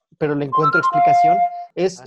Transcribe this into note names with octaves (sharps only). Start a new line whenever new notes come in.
C6
E6
F6
C6
F5